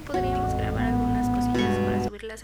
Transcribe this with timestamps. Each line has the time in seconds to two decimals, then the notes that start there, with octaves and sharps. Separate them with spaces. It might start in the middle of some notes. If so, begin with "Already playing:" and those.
0.14 A1 E2 G#2 F#4
0.46 F2
0.79 B3
1.55 G2 B2 G#3 C#6